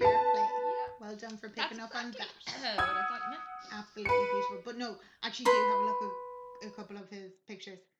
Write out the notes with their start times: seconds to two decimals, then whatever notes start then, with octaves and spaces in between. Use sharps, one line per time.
0.01 B4 A5
2.78 F#5 D#6 E6 G#6
4.05 B4 C#7
5.45 B4 B5 C6